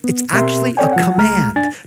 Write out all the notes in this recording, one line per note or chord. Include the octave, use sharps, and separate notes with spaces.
B3
B2 C4 G4 A#4 E5 C6
C4 A4 C#5 D5 G5 G#5
F3 F#5
C#2 G#3 A3 A#5 F6
D4 G#5 A6